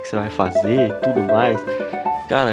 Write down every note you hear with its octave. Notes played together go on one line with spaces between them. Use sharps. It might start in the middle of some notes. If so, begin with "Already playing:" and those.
Already playing: C5
D4 A4
F#5
E5
B4 D5
C5 E5
B4 D5
C5 E5
D4 G4 B4 D5 F#5
C5 E5
C5
B4
C5
B4 D5
D5 F#5
F#5 A5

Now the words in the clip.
que você vai fazer e tudo mais. Cara,